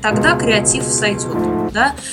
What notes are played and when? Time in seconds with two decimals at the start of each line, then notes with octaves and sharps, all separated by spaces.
0.11 C#2 B2 G#3
1.32 G#2 F3 A3